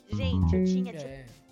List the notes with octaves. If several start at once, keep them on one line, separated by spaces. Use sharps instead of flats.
G#2
F2
F#2
E2
F#3